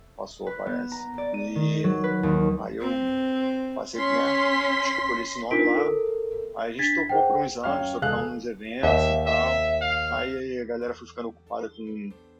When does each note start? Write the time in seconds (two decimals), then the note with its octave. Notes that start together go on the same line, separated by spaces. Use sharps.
0.47 B4
0.66 B3
0.92 A#5
1.18 D5
1.34 D#7
1.55 D#3
1.84 F#3
2.04 B4
2.23 D#2
2.81 C4
3.98 C#4 C6 B6
5.51 D4 D#4 F4 A#4 B6 D7
5.76 A4 A#4
6.79 D4 G#6 A6 B6
7.09 G#4 C5 F#5 G5
7.63 F#2 C#5 F5 G5 F6
8.02 E1 G#3 G#4 A4 F5 F#6
8.83 D#2 E5
9.26 E5
9.81 F5